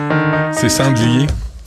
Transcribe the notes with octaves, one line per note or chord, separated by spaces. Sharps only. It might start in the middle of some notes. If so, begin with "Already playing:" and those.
Already playing: D3
D#3
D#4
D#4
D#4
D#3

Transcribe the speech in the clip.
C'est Sandlier.